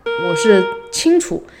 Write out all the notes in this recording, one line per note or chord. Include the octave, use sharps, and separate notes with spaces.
A#4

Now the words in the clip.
我是清楚，